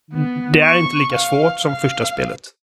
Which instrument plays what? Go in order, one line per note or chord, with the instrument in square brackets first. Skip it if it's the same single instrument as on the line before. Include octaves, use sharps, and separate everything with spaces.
[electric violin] B3
C#6
F5
F5